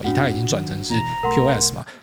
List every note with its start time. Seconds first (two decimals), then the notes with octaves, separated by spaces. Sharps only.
0.04 F#2 B3 C#4 D4 F#4 F#5
0.50 D#3 F#3
0.91 B2 E3 A#5
1.23 B1 A3 A#4 F#5 C6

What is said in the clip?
以太已经转成是 POS 嘛，